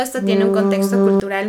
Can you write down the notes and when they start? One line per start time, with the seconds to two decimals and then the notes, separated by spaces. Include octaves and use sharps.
0.16 G3
0.89 G3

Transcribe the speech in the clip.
esto tiene un contexto cultural